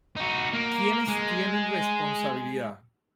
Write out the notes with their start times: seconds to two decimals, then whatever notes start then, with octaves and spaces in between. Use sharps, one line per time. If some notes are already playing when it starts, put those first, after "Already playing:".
0.16 D#4 F#4
0.53 A#3
1.08 G#3